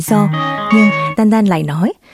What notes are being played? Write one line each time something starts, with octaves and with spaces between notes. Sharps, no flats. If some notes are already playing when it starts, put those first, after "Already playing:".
D#3
C#4 D#5
G#3
C#5
D#3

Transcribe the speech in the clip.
do. Nhưng Dan Dan lại nói,